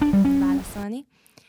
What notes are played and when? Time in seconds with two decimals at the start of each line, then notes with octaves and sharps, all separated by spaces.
0.02 D4
0.13 G3
0.25 C#4